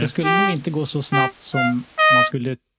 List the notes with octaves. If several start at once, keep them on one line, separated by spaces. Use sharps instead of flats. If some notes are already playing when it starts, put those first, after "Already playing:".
G4
G4
F5
D#5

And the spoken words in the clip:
det. skulle nog inte gå så snabbt som man skulle